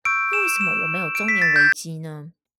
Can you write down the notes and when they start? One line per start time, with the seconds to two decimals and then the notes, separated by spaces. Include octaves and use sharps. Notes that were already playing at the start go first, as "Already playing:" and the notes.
0.05 C#6 E6 G6 D7
0.33 E7
0.61 E7
1.15 D7
1.28 B6
1.42 A6
1.56 G6